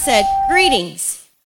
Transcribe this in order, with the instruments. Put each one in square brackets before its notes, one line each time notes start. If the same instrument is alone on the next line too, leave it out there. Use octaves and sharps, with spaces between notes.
[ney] G5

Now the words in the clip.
said, Greetings,